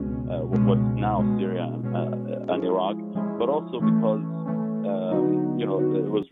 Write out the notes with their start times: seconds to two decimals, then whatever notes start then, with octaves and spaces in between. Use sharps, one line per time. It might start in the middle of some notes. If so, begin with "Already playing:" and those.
Already playing: C#2 B2 G#3 C#4
0.52 C#2 B2 G#3 C#4
1.18 B2 G#3 C#4
1.83 B2 G#3 C#4
2.49 F3 G#3 C#4 E4 G#4
3.15 F3 G#3 C#4 E4 G#4
3.80 E3 A3 C#4
4.46 E3 A3 C#4
5.11 D3 F#3 B3 D#4 F#4
5.77 D3 F#3 B3 D#4 F#4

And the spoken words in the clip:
uh, what's now Syria and, and, Iraq, but also because, um, you know, it was